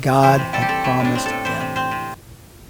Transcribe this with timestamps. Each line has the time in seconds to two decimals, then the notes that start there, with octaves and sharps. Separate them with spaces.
0.23 E3 C5
0.38 C3
0.53 G3 A4
0.62 G4
0.68 C4 A4
0.84 A3 E4
1.00 A2 D4
1.15 C4
1.26 A2 A4
1.45 E3 C5
1.60 C3
1.76 C4 C5
1.91 C3